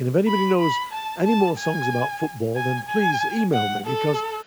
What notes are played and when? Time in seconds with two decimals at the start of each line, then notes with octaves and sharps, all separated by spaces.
0.27 B5
0.60 B5
0.92 A5
1.25 A5
1.58 G#5
2.55 G#5
2.89 G#5
3.54 F#5
3.86 A4